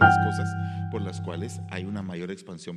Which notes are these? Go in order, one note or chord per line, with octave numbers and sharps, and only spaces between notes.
G2 E3 F#5 G5 F6 G6